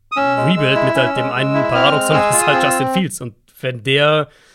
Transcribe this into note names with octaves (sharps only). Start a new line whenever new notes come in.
D#6
C#4 E6
G#3
G#3
E4
C#4
G#3
G#3
E4
E6
C4 F6
G#3
G#4 E6
F4
D#6
C4 E6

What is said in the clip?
Rebuild mit halt dem einen Paradoxon, das ist halt Justin Fields. Und wenn der